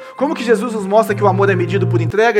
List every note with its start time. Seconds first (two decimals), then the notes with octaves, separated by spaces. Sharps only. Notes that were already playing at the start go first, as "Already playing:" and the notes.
Already playing: C5
0.20 G3
0.50 G3
0.80 G3
1.09 A#2 C5
1.40 F3
1.69 A#2